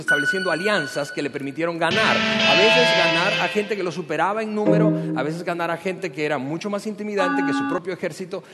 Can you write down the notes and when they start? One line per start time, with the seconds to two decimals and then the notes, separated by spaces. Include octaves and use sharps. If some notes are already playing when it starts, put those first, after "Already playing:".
0.08 F#6
1.91 G3 A3
2.41 E4 C5 A5
4.66 E3 D#4 G4 C5 D#5
7.19 C#4 D6 F#6 G#6